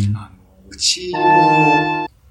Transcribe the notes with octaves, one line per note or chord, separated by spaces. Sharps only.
D#3 F4 A5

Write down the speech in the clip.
あの、うちのその、